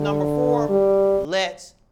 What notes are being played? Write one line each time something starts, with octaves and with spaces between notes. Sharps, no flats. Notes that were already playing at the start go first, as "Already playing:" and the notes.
Already playing: D3
G3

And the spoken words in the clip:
number four. Let's